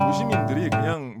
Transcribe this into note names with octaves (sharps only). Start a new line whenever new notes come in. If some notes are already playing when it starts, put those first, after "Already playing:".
Already playing: C#3 G3
A2
A2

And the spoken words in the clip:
아. 도시민들이 그냥